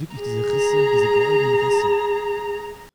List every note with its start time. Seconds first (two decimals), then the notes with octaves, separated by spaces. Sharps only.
0.15 G#4 A#5